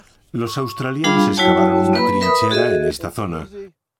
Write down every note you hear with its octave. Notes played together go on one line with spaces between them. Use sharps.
C#6
G3 D4 F4 G#4 F5 B5
F#3 E4 F#4 C#5 G5 A5
A#3 B4 B5
A#4 B4 E5 B5 D#6
F#4 G#4 A4 D#5 E5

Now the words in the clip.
los australianos excavaron una trinchera en esta zona,